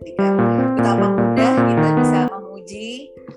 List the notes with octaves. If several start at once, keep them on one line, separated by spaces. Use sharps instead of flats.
G3
A#2
C4
A#2
G3
A#2
C4
A#2
D#3
B3